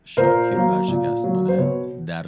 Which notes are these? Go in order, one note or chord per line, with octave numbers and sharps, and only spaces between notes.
A#2 A#4 C5
F#3 A#3
A#2
F#3 A#3
C5
B2 B4 C#5